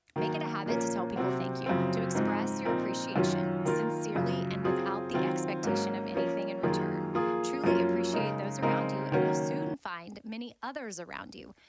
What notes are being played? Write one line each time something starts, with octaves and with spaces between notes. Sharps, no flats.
D#3 F#3 A#3
A#2 F3 A#3 C#4
C3 F#3 C4 F#4
F#2 C#3 F3 C4
G#2 F3 C4 D#4
A#2 F3 C4 D#4 A#4
F#2 D#3 F#3 C#4 F4
D#3 A#3 F4 A#4
F#2 C#3 F3
F#3 C4 F4 G#4
D#3 F#3 C4 F4
G#2 F#3 A#3 C#4
F3 A#3 C#4
F#2 D#3 A#3 F4 G#4
F3 A#3 F4 G#4
F#2 F3 A#3 C#4 F4
C#3 G#3 D#4 A#4
C#3 G#3 C4 D#4 A#4
D#3 F#3 A#3 C#4 F#4